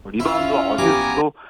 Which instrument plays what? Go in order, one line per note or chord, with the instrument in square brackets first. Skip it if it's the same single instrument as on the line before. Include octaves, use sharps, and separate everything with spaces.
[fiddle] C#4 F4 [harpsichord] E4
[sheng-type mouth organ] B3 G#5 A#5 [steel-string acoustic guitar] G4 [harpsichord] D6